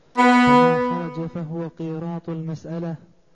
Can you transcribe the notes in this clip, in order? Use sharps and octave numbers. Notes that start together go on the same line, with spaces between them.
B3